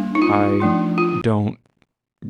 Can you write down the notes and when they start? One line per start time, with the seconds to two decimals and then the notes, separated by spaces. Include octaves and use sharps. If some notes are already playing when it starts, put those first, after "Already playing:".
Already playing: G3 A#3 D4
0.15 D#4
0.22 F4
0.60 F3 A3 D4
0.98 F4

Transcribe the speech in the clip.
I don't